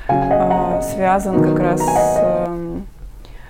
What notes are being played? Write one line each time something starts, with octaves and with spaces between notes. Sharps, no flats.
C#3 F#3 C#4 F5 G#5
G#5
D#5 F#5
F#5 A#5
D#5
D#3 F#3 B3 D#4
A#5
G#5
D#5 F#5
D#5